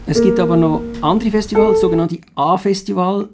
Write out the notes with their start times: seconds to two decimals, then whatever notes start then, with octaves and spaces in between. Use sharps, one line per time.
0.15 A#3
1.55 A4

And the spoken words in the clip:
Es gibt aber noch andere Festivals, sogenannte A-Festival.